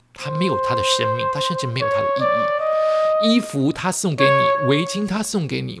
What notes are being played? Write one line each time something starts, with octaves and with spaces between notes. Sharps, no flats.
C5
C#5
D5
D#5
C#5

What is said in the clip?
它没有它的生命，它甚至没有它的意义。衣服他送给你，围巾他送给你。